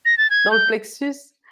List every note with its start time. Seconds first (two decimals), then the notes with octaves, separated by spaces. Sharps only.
0.05 A#6
0.18 A6
0.30 G#6
0.51 G6